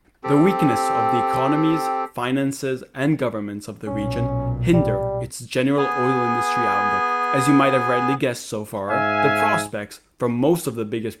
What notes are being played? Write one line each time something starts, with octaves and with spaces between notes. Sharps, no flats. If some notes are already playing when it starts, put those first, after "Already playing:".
C4 G4 A4
B1 A#2 C#4
G3
B3 G#4 G#5
G#2 E5 F5 G#5